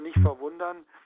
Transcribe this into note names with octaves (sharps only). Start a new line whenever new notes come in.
F#2